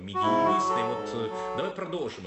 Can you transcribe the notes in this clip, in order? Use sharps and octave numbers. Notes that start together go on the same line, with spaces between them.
F#4
G#2 E4
F#4
F#3
A4
G#2
F#3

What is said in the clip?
медиевиста. И вот э, давай продолжим